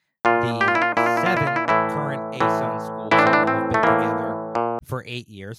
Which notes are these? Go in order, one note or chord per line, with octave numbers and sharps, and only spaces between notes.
A#2 F4
G4
F4
E4
F4
A#2 E4
F4
E4
F4
E4
F4
E4
A2 E3 E4
A2 E3
A2 E3 E4
D4
C4
D4
C4
A3
A2 E3 A#3
A#2